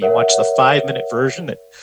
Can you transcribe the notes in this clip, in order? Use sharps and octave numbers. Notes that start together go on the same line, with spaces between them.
A#4 C#5 E5 F#5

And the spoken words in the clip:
you watch the five minute version that